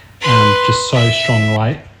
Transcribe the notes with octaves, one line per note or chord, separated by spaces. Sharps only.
B4 C6
E5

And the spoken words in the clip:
Um, just so strong late.